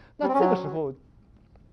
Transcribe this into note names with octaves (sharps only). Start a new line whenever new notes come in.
G3
C4
C#4
F#3